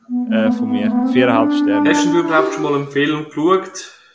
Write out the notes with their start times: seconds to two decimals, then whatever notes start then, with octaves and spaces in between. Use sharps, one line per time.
0.09 B3
0.26 A3
0.44 B3
0.56 B3
0.67 B3
0.79 A3
0.91 B3
1.03 C4
1.14 C4
1.32 D4
2.20 E4
2.38 G4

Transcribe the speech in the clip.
äh, von mir. Viereinhalb Sterne. Hast du überhaupt schon mal einen Film geschaut?